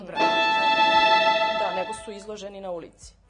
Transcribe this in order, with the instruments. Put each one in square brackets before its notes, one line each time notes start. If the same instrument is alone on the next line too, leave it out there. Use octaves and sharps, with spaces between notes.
[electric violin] E5 A5